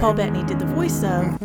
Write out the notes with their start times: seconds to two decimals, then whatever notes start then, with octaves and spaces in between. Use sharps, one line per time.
0.08 D#3 G#3
0.28 E2
0.48 C#4
0.68 B2
0.87 G#3
1.07 E2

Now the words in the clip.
Paul Bettany did the voice of, Mhm.